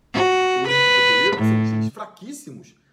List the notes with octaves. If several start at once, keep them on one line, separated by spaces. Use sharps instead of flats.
F#4
B4
A2